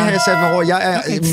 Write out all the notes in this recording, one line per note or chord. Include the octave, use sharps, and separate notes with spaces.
E5 F5 B5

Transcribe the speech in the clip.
har jeg sat mig over. Jeg er okay.